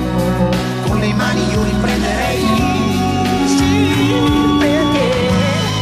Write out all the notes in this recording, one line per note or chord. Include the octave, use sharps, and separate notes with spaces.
F#3
F3
F#3
F3
F#3
A3
G#3
A3
B3
A3
B3
C#4
D4
C#4
D4
F4
D4
F3
F#3
F#3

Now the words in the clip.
Con le mani io riprenderei. Sì, perché